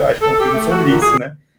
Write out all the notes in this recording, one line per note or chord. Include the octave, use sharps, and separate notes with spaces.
A4
G4
A3
F#4
A#2
G#4